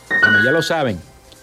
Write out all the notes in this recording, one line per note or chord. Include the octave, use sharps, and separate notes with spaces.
A#6
F#6
G#6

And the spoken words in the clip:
Bueno, ya lo saben.